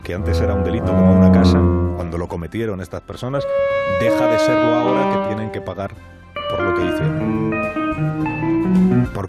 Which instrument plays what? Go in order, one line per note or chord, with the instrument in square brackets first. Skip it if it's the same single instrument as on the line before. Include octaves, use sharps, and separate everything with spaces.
[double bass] E2
F#2
F2
[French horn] C#5
D#4
G3
[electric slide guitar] D5
F4
D#4
D#3
A2
D#5
D#4
D#3
A5
E4
F#3
B2